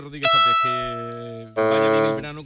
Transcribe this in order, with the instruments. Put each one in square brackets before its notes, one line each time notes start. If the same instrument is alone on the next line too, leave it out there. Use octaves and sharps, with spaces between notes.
[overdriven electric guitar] E5
[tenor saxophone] A2